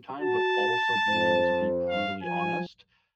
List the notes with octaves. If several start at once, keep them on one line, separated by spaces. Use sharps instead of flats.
F#4 A5
F2 C5
F5
F3 G#5